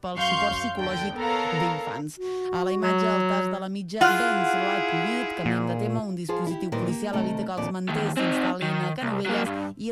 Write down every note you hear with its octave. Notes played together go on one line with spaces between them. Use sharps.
F#2 F5 C6 C#6 G6
D#2 D3 G5
B3 A4 A#4 C#5 F5 A#5
F#4
F#3
E4 F4 G#4 F#5 F6 F#6
A#2
F3 F4 G#4 C5
E4 G4
A#2 D#3 E3 G3 A#4 C5
A#3 G4
C3 D#3 A3
D#2 A#2 D3 C4 D5
E2 D#3
C4 D#4
D#3
C2
F#3 A#3
G2